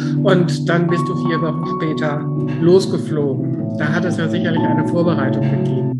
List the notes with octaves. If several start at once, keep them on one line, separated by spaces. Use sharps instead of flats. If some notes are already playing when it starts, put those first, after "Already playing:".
Already playing: E2 D3
E2
E2
F#3
E2 C#6
E2
C#6
E2
F#3 C#6
E2
D3
B1
A2
B1
B1
E3
A2
A2
A2
B1
B1 A5
B1
A2
C#2
F#3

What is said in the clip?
und dann bist du vier Wochen später losgeflogen. Da hat es ja sicherlich eine Vorbereitung gegeben.